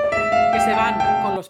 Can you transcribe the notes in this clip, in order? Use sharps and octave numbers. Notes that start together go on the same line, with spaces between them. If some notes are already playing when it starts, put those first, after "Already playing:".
Already playing: D5
E5
F5
G5
A5
G5